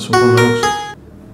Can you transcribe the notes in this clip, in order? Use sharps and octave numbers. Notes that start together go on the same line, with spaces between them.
F#4
A#4
G#4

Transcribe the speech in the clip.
som kommer också.